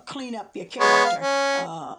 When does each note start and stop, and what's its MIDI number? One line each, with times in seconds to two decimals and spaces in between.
0.80 1.05 56
0.80 1.05 59
0.80 1.05 73
1.05 1.14 77
1.19 1.61 61